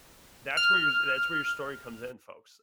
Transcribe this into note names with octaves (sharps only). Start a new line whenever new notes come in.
F6